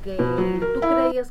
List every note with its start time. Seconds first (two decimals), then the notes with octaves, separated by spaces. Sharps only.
0.19 B2
0.38 F#3
0.62 A#4
0.82 E4